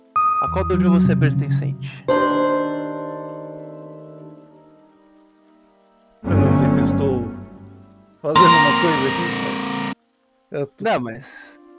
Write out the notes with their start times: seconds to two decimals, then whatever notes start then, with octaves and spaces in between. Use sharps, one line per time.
0.16 D#6
0.47 E2
0.74 F#3
1.05 C3
1.21 C#3
2.08 D#2 B2 D4 C5
6.26 G1 G2 D3 F#3 A3 C#4
8.36 A#3 C4 A#5 C6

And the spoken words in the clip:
A qual dojo você é pertencente? Eu não vê que eu estou fazendo uma coisa aqui? Eu tô- Não, mas.